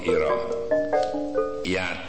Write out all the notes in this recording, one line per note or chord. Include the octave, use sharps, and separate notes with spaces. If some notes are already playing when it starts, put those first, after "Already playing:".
A#4
F#4 D5
A#4
D4 D#5
A4 C5 D5 F#5
D4
A4 C5